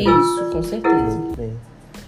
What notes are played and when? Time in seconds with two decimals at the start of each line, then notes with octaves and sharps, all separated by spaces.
0.05 F4 A4 B4 D#5 G#5 E6
0.37 D5
0.84 E4 G#4 A#4 B4 D#5 F#5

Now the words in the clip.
Isso, com certeza. Muito bem.